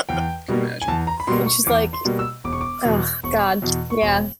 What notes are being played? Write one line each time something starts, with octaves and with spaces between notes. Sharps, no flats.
E2 G5
B2 G3 A#3
G#5
E2 A5
A#5
B5
B2 G3 A#3 C6
C#6
E2 D6
C6
B2 G3 A#3
E6
E1 D6
C#6
D6
E2 B2
E1 C#6
E2 B2
C#6
E1 C6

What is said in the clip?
Can imagine. And she's Yeah. like, oh God, yeah.